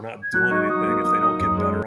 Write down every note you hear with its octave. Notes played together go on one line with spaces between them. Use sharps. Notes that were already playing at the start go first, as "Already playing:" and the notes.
G#6
F#3 F#6
D#4 C#6
C#6
F#3 D#6
A#3
F#3
D#4
F#2
G#3